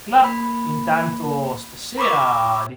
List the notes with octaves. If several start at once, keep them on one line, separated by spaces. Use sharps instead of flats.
A#3 B5
A#5 B5 C#6 D6 E6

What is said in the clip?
Cla. Intanto stasera di